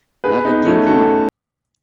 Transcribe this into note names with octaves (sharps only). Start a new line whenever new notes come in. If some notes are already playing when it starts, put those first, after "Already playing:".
G#4 B4
B3 D#4
A3 C#4
F#4 A4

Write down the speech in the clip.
那个店铺嘛，